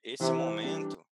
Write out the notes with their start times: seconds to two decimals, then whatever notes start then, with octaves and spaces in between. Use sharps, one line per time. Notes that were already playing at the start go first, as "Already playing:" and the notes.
0.20 C3 E3
0.64 G3 D4